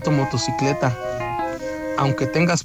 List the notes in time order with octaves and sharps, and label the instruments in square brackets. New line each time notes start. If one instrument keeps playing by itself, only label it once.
[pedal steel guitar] D#4 [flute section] C5
[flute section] G#5
[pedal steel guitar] E4
[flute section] G#5
[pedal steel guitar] F4 [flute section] D#5
[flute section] C5
[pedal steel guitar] F#4
[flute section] D#5
[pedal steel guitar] F4 [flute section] G#5
[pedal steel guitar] E4 [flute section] C5
[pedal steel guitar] D#4 [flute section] C5
[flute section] C5
C5
C5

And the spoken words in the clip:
tu motocicleta. Aunque tengas